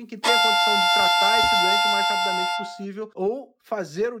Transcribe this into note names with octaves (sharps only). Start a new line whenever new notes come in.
F5 A5